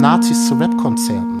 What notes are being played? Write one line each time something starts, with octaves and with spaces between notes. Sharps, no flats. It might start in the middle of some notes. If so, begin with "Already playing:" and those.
Already playing: A#3